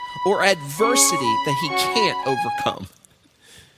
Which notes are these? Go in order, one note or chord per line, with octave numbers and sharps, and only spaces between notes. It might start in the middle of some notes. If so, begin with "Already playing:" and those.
Already playing: B5
C#4 G#4 C#6
B5
C#4 F#4 C#6
B5
G#5